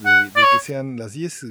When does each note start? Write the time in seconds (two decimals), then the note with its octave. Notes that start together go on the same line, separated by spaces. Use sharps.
0.06 F#5
0.36 D5
0.42 C#5